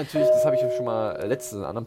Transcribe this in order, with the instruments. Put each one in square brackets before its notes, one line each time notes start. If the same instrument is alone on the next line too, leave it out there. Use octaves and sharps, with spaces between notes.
[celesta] F#4 D#5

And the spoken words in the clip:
natürlich, das habe ich ja schon mal äh, letztens in einem anderen